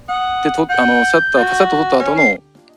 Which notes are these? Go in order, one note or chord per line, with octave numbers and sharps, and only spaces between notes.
F#5 D#6
F#5 G6
F#4
C#4
C7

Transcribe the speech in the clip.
でとあのシャッターパシャッと撮った後の